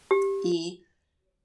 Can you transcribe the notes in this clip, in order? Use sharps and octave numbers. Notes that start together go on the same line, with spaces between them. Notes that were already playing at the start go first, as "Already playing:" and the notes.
G4